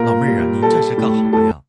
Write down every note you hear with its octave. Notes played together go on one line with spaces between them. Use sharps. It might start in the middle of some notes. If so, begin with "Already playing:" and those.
Already playing: A#2 A#4
G3
G3 A4
A2
A2 A4